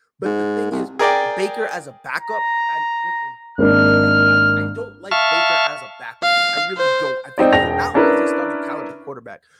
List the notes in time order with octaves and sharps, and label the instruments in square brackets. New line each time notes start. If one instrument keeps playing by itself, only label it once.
[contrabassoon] G#2
C2
[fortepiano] G#4 A#4 D5 G5
[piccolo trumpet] A#5
[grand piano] G#1 A#3 D4 [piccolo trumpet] F6
[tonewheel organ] E5 F5 A5 C#6 F6
[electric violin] F5
C5
[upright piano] C4 D#4 D5
E1 G5 A#6 F7
C#4 D4 E4 A#4 B4